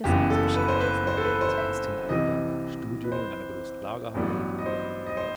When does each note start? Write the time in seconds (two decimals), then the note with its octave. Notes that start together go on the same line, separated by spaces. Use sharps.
0.04 F#1 F#2 E3 B3 G4
0.30 A4
0.55 B4
0.68 C5
0.81 B4
1.07 C5
1.17 A4
1.25 B4
1.41 C5
1.58 E5
2.09 C2 C3 E3 D#5
3.04 B4
3.12 C5
4.14 A1 G2 F#3 B3
4.58 D#5
4.66 C5
5.06 D#5
5.17 C5